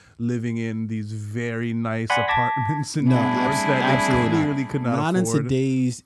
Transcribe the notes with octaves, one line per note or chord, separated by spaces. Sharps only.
D5 F#5 G#5 B5 C6
A5 D6 G#6 A#6 B6
G3 A3 C4 D4 E4 G#4